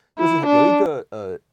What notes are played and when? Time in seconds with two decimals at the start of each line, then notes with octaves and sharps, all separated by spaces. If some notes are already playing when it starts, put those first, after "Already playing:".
0.18 E4
0.46 D4